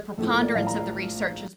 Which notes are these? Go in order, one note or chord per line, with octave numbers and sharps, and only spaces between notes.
A#1 A2 F3 A3 A4
A#4
D5
A#1 A2 F3 A3 F5
A#5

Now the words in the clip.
preponderance of the research has